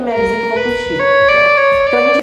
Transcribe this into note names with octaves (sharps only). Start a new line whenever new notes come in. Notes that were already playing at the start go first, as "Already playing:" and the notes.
A#4
B4
C#5
D5
C#5
D5